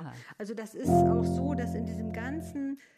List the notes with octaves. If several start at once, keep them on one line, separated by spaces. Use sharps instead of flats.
F1 C3 F4 F5